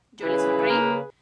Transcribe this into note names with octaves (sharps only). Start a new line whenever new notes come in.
C#3 E3 G#4 B4
A#3